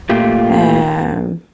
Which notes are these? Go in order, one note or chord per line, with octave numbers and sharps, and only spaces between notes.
A#2 A3 A#3 F4 G4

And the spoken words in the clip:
Eh,